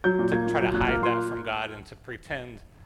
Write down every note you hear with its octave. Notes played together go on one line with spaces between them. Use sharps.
F#3 G6
A#2
A#3 G#6
A#2
F#3 G6
A#2 F#6
A#3 F6
A#2 C6